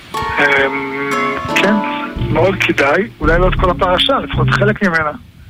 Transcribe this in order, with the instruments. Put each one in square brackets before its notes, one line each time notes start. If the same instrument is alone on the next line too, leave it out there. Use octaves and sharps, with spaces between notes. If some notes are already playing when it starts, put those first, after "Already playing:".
[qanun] A4 [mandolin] A#4 C#6
[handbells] B3 E6 [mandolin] F4 C#5
[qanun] A3 D4 E4
[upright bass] A#2 D#4
D1 G1
C#4
C3 A3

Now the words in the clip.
כן, מאוד כדאי, אולי לא את כל הפרשה, לפחות חלק ממנה.